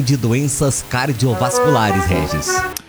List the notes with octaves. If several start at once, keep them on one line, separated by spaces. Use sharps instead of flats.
F#3
B3
G4
F#2
D5
F#4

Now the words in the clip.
de doenças cardiovasculares, Regis.